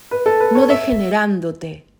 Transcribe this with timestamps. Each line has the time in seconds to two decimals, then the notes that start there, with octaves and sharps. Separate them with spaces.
0.11 B4
0.26 A4
0.40 B4
0.55 C#5
0.70 E5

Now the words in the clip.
no degenerándote.